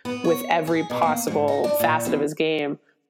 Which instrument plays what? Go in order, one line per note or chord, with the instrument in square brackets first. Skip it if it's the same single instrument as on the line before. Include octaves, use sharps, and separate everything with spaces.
[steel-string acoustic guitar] B3
C#5
G#4
B2
A#3
G#2
D#4
D4
A#2
E2